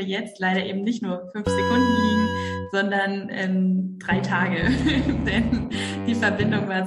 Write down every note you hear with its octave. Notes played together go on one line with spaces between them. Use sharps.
F#2 B4 B5 G#6
C3 F#3 G3
G1 D2 C#3 F3
G2
A2 D3 F3 F#3